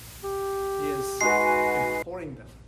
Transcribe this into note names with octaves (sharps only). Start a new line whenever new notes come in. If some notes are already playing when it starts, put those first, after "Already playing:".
G4
G#3 D#4 F#4 B4 G#5 C7